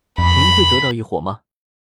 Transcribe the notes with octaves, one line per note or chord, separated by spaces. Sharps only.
F2 B5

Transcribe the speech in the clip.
您会得到异火吗？